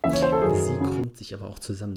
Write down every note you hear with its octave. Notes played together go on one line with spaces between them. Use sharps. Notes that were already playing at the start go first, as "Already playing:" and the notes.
D#2 C#3 E3 E5
C#5
C5
A4
F#2 D#3 F#3 G#4
C#3 F#3